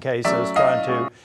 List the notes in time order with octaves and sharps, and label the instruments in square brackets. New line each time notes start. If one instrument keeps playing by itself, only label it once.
[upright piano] F#3 A3 C#4 [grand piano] D5 E5
[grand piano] D#5 F5
[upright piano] G#3 C#4 F#4